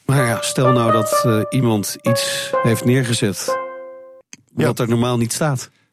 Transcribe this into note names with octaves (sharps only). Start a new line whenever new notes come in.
D5
D5
D#5
D5
C#5
C5
C5